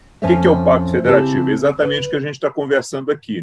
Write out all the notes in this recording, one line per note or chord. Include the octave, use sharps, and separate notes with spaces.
F2 F3 C#4 C5 C#5 E5
C#3 C4 E4 G4 A5
B4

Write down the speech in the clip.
que é o Pacto Federativo? É exatamente o que a gente está conversando aqui.